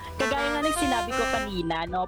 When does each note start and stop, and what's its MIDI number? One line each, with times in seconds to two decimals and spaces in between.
0.20 0.30 57
0.36 0.56 58
0.61 0.71 75
0.76 1.03 65
1.10 1.43 60